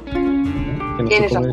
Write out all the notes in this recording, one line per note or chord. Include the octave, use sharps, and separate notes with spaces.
C#4
D3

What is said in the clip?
¿no? Que nos tocó ver razón.